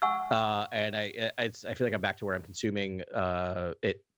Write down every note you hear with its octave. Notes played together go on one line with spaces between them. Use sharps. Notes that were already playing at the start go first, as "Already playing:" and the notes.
F#5 G#5 C#6 E6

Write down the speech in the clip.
uh, and I I, I feel like I'm back to where I'm consuming uh, it